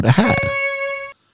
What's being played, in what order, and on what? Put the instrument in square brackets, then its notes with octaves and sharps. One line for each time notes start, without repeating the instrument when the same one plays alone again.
[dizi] C#5